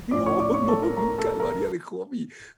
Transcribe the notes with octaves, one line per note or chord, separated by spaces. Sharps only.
A2 F3 C#4 F4 D5 D6
C#5 C#6
D5 D6
C#5 C#6
A4 A5
A#4 A#5
A#4 A#5
A4 A5
A#4 A#5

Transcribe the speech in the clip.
No, no, nunca lo haría de hobby.